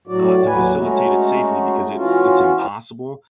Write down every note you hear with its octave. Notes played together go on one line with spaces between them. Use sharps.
A2 F#3 F#4 D5
D#2 F#3 B4 G#5
G#3 A3 C#4 D#4 F#4
E3 C#4 F4 F#4